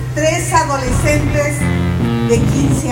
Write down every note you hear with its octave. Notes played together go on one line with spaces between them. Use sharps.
F1 A#1
F2
A#2
C#2 G#2 C3 D#3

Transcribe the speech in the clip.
tres adolescentes de 15